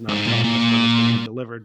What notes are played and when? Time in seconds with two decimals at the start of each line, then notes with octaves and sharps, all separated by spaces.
0.08 G#2
0.26 A#2
0.44 A#2